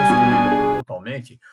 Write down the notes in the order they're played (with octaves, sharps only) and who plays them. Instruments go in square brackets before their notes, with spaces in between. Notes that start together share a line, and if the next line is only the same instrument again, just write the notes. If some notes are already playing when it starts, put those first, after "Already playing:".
Already playing: [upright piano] G3 [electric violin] G#5
[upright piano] B2
D4
G#4